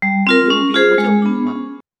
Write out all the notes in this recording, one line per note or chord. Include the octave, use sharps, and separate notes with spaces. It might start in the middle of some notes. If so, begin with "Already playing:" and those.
G3
C4 F4 A#4
C#4
F4 G#4 C5
G#3
B3 D4
C#4